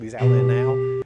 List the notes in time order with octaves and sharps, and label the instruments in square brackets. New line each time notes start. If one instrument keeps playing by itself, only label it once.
[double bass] B2 [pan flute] G4